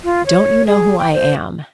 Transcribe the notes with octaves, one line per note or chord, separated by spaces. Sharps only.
F4
C#5
G#4
G5
C5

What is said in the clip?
Don't You Know Who I Am?